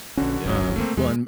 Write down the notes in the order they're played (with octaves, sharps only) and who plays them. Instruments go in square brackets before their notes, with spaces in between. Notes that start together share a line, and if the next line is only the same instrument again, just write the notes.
[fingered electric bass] A#1 C#4 [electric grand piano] D3 F#4
[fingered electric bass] D1 G1 [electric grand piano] F#3 C#4
[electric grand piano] A3 A#3 C4
[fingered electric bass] E2 [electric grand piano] G#3